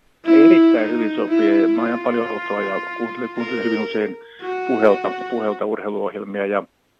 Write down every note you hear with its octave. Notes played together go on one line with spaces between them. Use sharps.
E4
D#4
E4
F4
A#4
F#4